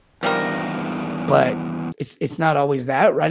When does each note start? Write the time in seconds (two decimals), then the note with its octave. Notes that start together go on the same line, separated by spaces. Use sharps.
0.23 E2 G2 D#3 F3 G3 A#4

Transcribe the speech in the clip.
But it's it's not always that, right?